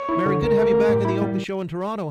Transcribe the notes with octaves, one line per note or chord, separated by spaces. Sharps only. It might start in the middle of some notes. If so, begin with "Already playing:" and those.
Already playing: C#5
E4
D3
C#2 A#4
A3
C#3
A2 G4
E4
G3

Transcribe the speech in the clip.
Mary, good to have you back in the Oakley Show in Toronto.